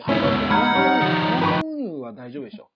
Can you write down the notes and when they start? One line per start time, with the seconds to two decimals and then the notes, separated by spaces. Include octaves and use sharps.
0.09 G#3 B3 C#4 E4
0.21 D2 C#5 E6
0.50 D#4 F#5 B5 F6 G#6
0.75 G3 C#5
1.01 D#3 F3
1.41 B4 G5 C#6